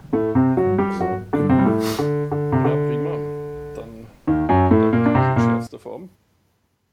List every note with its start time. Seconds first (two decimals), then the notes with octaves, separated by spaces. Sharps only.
0.13 A2 A3
0.35 C3 C4
0.57 F#3 F#4
0.78 G3 G4
1.00 F#3 F#4
1.33 D3 D4
1.49 C3 C4
1.59 G3
1.66 A2 A3
1.99 D3
2.32 D3
2.52 C3
2.64 D3
4.27 D#2 D#3
4.49 F#2 F#3
4.71 A2 A3
4.93 A#2 A#3
5.06 D4
5.15 C3 C4
5.36 A#2 A#3